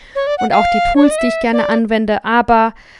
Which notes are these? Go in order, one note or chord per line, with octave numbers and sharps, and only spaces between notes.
C#5
D5
F#5
F5
C#5
D5
D#5
E5
D5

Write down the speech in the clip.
Und auch die Tools, die ich gerne anwende, aber